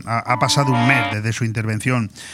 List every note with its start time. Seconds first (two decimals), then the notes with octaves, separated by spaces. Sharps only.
0.27 D4 B5
0.70 C#3 A#3 C#4